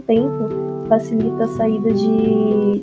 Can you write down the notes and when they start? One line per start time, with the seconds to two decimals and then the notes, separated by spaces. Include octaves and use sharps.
0.16 D3 F#3 B3 E4 A4
0.50 D3 F#3 B3 E4 G4
0.85 D3 F#3 B3 E4
1.20 D3 F#3 B3 E4 F#4
1.55 B2 G3 B3
1.90 B2 G3 B3 G4
2.19 F#4
2.24 B2 G3 B3 G4
2.51 B4